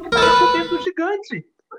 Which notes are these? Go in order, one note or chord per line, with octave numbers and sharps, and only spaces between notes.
A#4
A4
B4